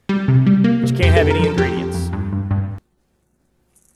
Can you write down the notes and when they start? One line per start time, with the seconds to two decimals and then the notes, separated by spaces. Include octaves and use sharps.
0.09 G3
0.28 C3
0.47 G3
0.64 A#3
0.83 C3
1.02 F2 G4
1.16 D3 A4
1.30 A#4
1.39 F3 A4
1.58 F2 G4
1.77 F2
1.94 F2
2.13 G2
2.33 G2
2.51 G2